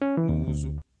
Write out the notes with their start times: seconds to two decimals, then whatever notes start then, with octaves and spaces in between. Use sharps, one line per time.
0.02 C#4
0.17 E3
0.29 D#2
0.48 D2